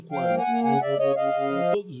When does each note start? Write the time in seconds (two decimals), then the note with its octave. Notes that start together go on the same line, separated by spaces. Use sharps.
0.12 F3 F5 G5
0.29 A#3
0.38 F#5 G#5
0.47 A#3
0.64 C#3 F#5 G#5
0.82 C#3 D5 E5
0.99 C#3 C#5 D#5
1.16 C#3 D#5 F5
1.34 C#3
1.51 F3